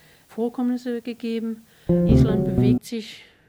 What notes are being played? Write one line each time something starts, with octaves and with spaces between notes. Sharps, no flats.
F3
D2 C3
F#3
B2